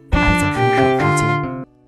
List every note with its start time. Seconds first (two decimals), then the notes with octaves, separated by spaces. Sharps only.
0.12 F3 D4
0.27 F3
0.41 D3
0.56 A#2 G4
0.77 C3
1.00 D3 F4
1.43 C3